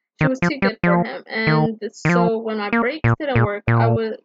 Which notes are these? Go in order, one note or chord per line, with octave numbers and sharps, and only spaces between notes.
D#3
F3
G3
F3
D#3
D#3
F3
A#3
A#2
A#2
A#2